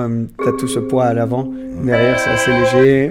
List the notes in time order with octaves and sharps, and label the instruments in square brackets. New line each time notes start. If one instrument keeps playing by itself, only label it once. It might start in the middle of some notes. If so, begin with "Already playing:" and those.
[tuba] C4 [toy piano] G4 G#4
[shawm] E4 [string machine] C5 G5 [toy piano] D5 D#5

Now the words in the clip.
euh, T'as tout ce poids à l'avant. Derrière, c'est assez léger.